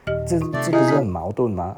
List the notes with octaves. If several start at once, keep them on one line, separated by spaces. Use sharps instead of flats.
D#1 G4 D#5 F6
D#4 F4
C3 A3 D5
D#4 E4 G4 G#4 D#5 E5
B3 G4 C#5